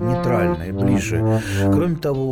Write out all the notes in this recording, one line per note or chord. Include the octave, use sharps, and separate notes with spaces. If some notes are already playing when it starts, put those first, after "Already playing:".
Already playing: F3
G2
A2
G2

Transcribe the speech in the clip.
нейтральной, ближе. Кроме того,